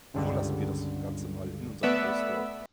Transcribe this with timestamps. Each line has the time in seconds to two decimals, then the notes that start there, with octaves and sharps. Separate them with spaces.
0.14 C#2 G2 D3
1.83 A3 B3 B4 D5 E5